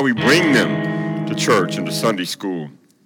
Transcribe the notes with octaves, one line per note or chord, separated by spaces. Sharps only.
D#3 E3 G#3